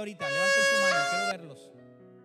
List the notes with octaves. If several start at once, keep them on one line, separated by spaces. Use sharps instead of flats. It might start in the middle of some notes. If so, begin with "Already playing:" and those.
C#5
F5